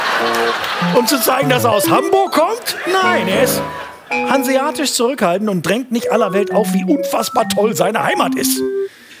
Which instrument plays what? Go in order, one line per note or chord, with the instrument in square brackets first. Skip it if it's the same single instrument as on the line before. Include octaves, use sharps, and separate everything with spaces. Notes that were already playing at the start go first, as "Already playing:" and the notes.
[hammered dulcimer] A#2
[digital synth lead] F3
A5
E5
C#6
D3
A2
D5
E4
G4
E5
E6
[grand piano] A2 A#4 C#7
D#2 G#2 C#4 B4
B5
B3 G#5 D7 D#7
[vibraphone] B4
C#6
F#4
F#3
C#5
E6
G3
A#4
G#5
C4
C4
G4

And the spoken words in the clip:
Um zu zeigen, dass er aus Hamburg kommt? Nein, er ist hanseatisch zurückhaltend und drängt nicht aller Welt auf, wie unfassbar toll seine Heimat ist.